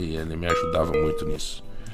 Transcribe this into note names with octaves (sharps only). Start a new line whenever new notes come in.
B4 D#6
A#4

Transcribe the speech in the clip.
E ele me ajudava muito nisso.